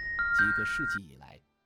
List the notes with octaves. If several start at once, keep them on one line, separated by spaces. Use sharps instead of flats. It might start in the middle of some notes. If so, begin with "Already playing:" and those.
Already playing: A#6
F6
G6